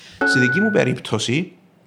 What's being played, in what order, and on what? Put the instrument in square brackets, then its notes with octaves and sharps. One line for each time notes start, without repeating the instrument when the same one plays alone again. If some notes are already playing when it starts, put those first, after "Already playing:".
[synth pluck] C#4 F#4 A4 [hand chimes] F#6